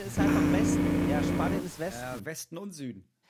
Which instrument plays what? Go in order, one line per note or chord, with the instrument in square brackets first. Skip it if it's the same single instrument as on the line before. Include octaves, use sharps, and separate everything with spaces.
[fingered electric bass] G1 F2 A#2 D4